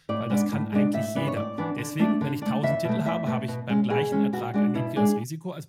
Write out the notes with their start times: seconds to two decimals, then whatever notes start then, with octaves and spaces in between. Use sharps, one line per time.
0.09 A2 D5
0.30 G#3 B3 D4
0.52 A2
0.72 G#3 B3 D4
0.93 A2 E5
1.15 E3 B3 D4 B4
1.27 C#5
1.36 A2 D5
1.58 E3 B3 D4
1.78 D3
1.99 A3 D4
2.21 D3
2.42 A3 D4
2.63 E2 E5
2.84 B2 A3
3.06 E2 E5
3.26 B2 A3
3.48 B2
3.69 G#3 C#4
3.90 B2 G#4
4.12 G#3 C#4
4.33 B2 F#4
4.54 G#3 D4 F#4
4.75 B2 E4
4.96 G#3 D4 G#4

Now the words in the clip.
weil das kann eigentlich jeder. Deswegen, wenn ich 1000 Titel habe, habe ich beim gleichen Ertrag ein niedrigeres Risiko als